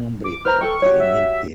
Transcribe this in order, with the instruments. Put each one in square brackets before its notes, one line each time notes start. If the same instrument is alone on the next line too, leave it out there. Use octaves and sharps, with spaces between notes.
[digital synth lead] D6
[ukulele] B4 C5 A#5 [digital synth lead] F6
[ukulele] A4 G5 [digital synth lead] C#6
[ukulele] F#4 G4 C#5
[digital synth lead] E5